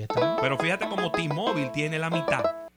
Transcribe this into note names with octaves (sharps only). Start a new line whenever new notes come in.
A4
A3 E4 B4
A4
G#4
A3 E4 F4
G#4
G#4
B4
A3 E4 C5
A3 E4 C5
D5
D5
E5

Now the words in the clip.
están. Pero fíjate como T-Mobile tiene la mitad,